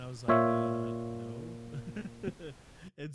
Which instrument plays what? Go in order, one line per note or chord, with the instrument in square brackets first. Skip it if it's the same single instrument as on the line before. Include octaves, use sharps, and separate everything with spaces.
[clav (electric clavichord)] A#2 F4 C#5 E5